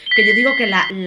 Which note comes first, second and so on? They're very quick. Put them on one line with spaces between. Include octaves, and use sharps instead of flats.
G7 B6 C7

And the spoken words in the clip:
Que yo digo que la,